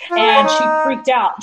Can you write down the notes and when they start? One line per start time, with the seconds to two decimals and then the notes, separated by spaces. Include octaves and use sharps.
0.11 F4
0.19 A4
0.27 G#5
0.35 C#5
0.44 D#4